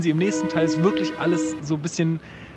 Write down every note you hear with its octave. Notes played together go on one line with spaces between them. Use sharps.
D#4 B4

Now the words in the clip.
sie im nächsten Teil es wirklich alles so ein bisschen